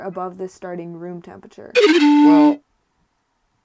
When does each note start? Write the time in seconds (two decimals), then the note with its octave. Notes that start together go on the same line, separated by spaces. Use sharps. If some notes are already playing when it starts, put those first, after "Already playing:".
1.76 B4
1.82 G#4
1.87 D#4
1.93 F4
1.99 D4